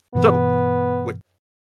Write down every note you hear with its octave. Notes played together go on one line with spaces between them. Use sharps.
G2 B2 E3 B3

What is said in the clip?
so what